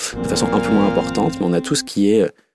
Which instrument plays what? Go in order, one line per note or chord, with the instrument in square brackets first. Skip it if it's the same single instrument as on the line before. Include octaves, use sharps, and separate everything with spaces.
[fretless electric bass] A1 F#2 [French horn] A#2 [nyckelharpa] C4 [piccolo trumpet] F5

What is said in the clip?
de façon un peu moins importante, mais on a tout ce qui est euh,